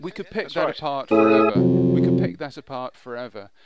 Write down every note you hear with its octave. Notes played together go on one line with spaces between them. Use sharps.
A2 G#4 E5 D#6
F2 C3 F#3